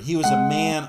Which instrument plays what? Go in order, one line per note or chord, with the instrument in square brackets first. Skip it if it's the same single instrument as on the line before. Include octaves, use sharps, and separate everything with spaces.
[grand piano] G#3 F#5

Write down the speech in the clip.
he was a man